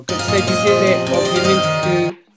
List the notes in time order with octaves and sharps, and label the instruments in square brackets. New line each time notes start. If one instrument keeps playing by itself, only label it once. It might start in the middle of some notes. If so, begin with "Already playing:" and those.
[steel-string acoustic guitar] A#2 D#5
F5
A#2 D#5
F5
A#2 D#5
F3
C3
C3
D5
D#3 D#5
F5
D#3 D#5
D#3
D#3